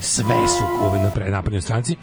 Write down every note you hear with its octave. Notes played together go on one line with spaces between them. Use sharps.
F4 B5
E5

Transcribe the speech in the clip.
sve su u naprednoj stranci.